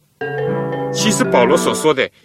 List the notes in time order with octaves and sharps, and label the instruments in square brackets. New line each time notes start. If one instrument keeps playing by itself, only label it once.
[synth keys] C#3 [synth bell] A4
[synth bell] B4
[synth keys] E3 G3 C#4 E4
[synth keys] C#3 [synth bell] B4
[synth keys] E3 G3 C#4 E4
[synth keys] F#3 [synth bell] G4
[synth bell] A4
G4
[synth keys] B3 E4 A4 D5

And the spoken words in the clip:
其实保罗所说的